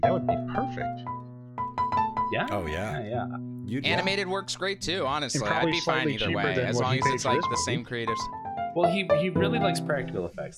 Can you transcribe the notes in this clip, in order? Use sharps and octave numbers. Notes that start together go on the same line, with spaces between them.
B2 E5
E5
G5
F5
B5
B5
B5
B5
A5
B5
B2
A5
B5
A5
B5
C3 E3
B5
B5
C6
B5
C6
B5
A5
G5
F5
E5
D5
C3 E3 B4
G5
F5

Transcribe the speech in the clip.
That would be perfect. Yeah. Oh, yeah. yeah. yeah. You- yeah. Animated works great too. Honestly, I'd be fine either way, as long as it's like the movie. same creatives. Well, he he really likes practical effects.